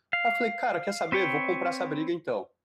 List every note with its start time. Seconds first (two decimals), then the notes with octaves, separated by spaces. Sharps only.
0.13 F5
1.12 C4 B4 C#5 G5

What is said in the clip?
Aí eu falei, cara, quer saber? Vou comprar essa briga então.